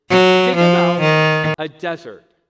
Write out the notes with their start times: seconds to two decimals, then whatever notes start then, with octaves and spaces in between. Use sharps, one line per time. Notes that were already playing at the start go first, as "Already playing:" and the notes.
0.10 F#3
0.55 F3
1.00 D#3